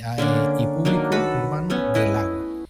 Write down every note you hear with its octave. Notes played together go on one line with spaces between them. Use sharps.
D3 A#3 C#4 D4
D#3 F#3 A#3 D4
F#4 A4 B4 B5
A3 B3 C#4
E4 B4 D#5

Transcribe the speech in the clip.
eh, público urbano del agua.